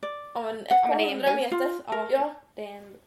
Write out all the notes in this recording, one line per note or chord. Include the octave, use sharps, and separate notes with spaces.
D5
F#5
G#5
F4
A#4